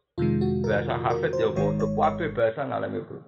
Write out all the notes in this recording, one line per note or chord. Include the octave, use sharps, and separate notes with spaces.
F2 C3 D#3 G#3 F4
F#4
A#4
A#4
C5
G#1 G#2 D#3 G#3 C#5
C#5
C#5